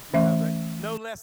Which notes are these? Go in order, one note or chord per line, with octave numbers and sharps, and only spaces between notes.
E3 A3 C#4 E5